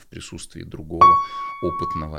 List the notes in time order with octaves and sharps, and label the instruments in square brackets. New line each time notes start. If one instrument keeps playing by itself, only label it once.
[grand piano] C#6